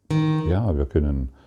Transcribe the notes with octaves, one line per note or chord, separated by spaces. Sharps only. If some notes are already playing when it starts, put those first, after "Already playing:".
D#3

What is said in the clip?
ja, wir können,